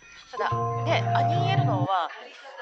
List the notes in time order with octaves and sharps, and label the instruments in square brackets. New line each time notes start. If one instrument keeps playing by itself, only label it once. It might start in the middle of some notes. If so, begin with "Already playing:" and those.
[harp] D#7
D#7
C6
A#2
C7
G3
F5
D3
C3
G5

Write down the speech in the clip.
ただねアニー・エルノーは